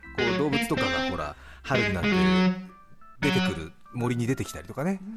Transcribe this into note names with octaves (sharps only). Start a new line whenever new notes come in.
G#3
F#3
A#3
C4
G#3
G#3
F#3
F#3